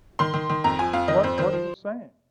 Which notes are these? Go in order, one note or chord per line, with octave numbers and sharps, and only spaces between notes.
D#3 C6
D#3
D#3
F2 A#5
F3 G#5
F2 F5
D#3 D#5
F2 C5
D#3 C5
F3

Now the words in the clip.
what, what are you saying